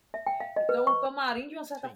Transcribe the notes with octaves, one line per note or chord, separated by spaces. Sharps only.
E5
G5
F5
D#5
B4
C#6